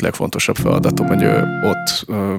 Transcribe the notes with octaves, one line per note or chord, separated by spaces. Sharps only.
C#3 F3 A3
F5